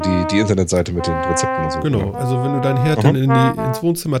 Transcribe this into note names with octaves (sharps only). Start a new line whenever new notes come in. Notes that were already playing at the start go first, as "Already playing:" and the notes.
Already playing: D#4
C4
B3
A#3
A3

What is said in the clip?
die, die Internetseite mit den Rezepten und so. Genau. Also, wenn du deinen Herd Aha. dann in die, ins Wohnzimmer